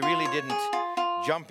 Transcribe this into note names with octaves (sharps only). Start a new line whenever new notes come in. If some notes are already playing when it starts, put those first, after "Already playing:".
F4
C#5
G#4
F4
F4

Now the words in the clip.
really didn't jump